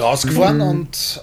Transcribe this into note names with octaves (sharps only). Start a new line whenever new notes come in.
C3
D#3
B3
F3
D3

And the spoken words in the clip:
rausgefahren und